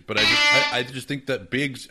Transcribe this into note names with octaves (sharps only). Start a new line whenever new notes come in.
C#4
E4
D4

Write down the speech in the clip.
But I just I, I just think that bigs.